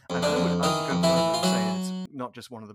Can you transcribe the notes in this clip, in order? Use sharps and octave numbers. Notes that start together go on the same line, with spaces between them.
F2
D3 D4
F2
D#3 E3 D#4
F2
E3 E4
E3
F4
E3 F#3 F#4